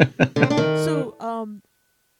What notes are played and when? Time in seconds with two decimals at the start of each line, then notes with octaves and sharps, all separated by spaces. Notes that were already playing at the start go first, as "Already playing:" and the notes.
0.36 D3
0.43 C4
0.50 D4
0.57 D#3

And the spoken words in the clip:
So, um,